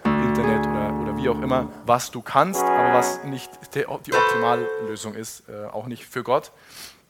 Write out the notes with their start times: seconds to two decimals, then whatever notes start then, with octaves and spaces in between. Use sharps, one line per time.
0.05 D2
0.43 G#4
2.53 B2 F#3 B3 C#4 G#4
4.12 F#4 A4 B4 C5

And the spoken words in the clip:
Internet oder, oder wie auch immer, was du kannst, aber was nicht die Optimallösung ist, äh, auch nicht für Gott.